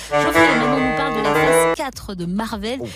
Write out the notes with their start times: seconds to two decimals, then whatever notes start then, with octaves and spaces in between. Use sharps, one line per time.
0.11 D3
0.34 E3
0.47 D#3
0.61 D3
0.74 D#3
1.13 C#3
1.24 D3
1.34 D#3
1.45 E3